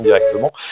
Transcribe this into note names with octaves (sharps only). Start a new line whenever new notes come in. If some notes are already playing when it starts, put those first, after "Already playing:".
A4
C#5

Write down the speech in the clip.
directement,